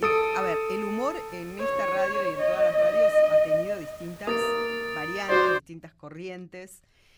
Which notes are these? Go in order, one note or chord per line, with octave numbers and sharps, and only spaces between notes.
A4 D#6 D7
C#5
D#5
A#3 D#6 A6 D7
F#4 C5 D5